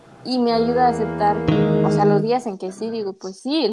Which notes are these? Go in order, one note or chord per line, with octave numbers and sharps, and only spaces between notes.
E2 E3 A#3
D#3 G#3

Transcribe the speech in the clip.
y me ayuda a aceptar, o sea, los días en que sí digo, pues sí,